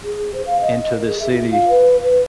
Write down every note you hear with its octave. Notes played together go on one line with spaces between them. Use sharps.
G#4
C5
F5
D#5
A#4
G#4
E5
F4
F5
B4
B4